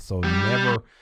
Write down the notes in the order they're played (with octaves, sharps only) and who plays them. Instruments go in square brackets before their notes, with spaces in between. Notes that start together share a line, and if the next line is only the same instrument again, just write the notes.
[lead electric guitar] G3